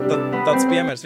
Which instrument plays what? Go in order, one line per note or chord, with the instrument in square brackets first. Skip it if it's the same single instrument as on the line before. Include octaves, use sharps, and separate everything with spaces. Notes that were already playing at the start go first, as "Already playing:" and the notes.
Already playing: [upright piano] C3 G3 D4 [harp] B3 G4 B4
[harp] A4
B3 B4
C4 C5
C5